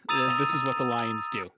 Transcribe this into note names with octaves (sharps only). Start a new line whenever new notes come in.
A#5 D#6 E6 A6 D#7 F7